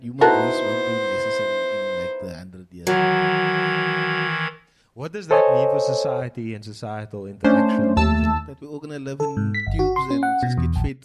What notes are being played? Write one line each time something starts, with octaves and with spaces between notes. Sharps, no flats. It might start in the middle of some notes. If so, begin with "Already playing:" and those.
B3 D#4 E4 F#4 A4 A#4 C5
D#3 E3 F#3 G#6
A4 C5 C#5 D#5 G#5
A3 C#4 D4 C5
D#2 A5 E6
A4
G#2
B6
G1
F#4
C6
C#4
F#5
B2
E2
A#1